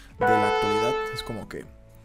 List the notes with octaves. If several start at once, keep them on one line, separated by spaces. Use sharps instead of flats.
A4 B4 F#5